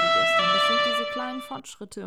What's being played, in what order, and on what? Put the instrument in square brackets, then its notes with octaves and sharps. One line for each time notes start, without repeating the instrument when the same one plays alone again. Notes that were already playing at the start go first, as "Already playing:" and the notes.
Already playing: [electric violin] E5
D5